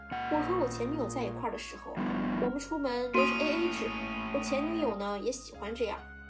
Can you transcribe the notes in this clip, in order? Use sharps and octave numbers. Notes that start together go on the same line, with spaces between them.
A#2 F#5
F3 G3 B3 D4 E4
A2 A#3 C#4 F#4 D#6 D#7